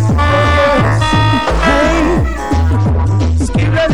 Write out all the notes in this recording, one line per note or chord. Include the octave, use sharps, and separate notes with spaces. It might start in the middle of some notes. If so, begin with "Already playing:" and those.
D4
D2
D#4
E4
F2
C#3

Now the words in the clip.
oh yes, hey.